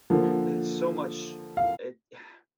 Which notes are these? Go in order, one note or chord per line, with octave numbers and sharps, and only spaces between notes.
D3 F3 A#3
F5